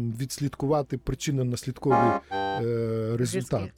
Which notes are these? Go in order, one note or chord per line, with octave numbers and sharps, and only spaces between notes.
G3 G#3 C#4 F4
G2 G5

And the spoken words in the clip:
відслідкувати причинно-наслідковий е, результат.